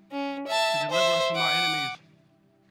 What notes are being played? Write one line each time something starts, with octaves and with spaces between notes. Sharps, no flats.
C#4
E5 A5
C5 E5
F#5 D6